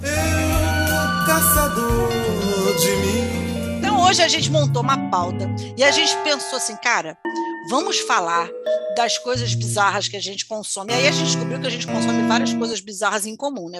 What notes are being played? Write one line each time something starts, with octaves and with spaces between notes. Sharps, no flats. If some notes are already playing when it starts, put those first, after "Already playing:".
F2 C4 E5 G5
F#6
D6
F#1 F#4
B4
D5
G2 C4 E4 F4
A4
A2 C#3
G3 C#4 D4 F#5
G#2 B3 G#4
G4 E5 F5 G#5 A5
E4
A4
B4
D#5
A#2
C3 E3 E4 G4
A#2 E4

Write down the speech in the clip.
Eu, caçador de mim. Então hoje a gente montou uma pauta e a gente pensou assim, cara, vamos falar das coisas bizarras que a gente consome. E aí a gente descobriu que a gente consome várias coisas bizarras em comum, né,